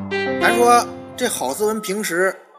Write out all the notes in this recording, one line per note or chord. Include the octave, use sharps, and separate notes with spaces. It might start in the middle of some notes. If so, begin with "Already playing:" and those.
Already playing: G2
G4
C4
F4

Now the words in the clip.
咱说这郝思文平时